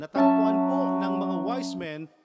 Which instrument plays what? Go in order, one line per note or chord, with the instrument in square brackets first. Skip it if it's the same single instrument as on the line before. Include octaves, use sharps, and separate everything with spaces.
[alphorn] F#3 [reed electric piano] C#4 E5 A5